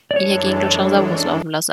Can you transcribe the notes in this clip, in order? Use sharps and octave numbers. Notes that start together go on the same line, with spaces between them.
D5
F#2 E3 G#3 D4 A4 C#5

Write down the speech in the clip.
ihn hier gegen Luchasaurus laufen lassen.